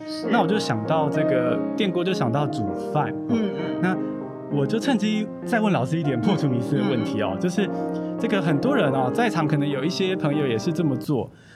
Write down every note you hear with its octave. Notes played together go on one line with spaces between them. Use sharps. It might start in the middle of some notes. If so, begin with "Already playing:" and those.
Already playing: D#4 D#5
F3 A#3 C#4
A#2
F3 A#3 C#4
F3 D#4 D#5
G#3 C#4
F3
G#3 C#4
D#3 F4 F5
G3 A#3
D#3
G3 A#3
C3 D#4 D#5
D#3 G#3 C4
C3
D#3 G#3 C4
F3
C4
F3
C4
D#3 F4 F5
G3 C#4
D#3
G3 C#4
F3 G3 G4
F3 A#3 C#4 F4
D#4
F3 D#4
A#3 C#4
D#3 F3 F4
G#3 G#4
C5
G3 A#3 C#4 A#4
G#3 G#4
D#3
G3 C#4
C3
D#3 G3
C3 G3 G4
D#3 G3